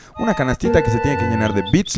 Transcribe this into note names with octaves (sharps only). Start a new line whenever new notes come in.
D#5 A5 D#6
A#3 B4 A5
F#2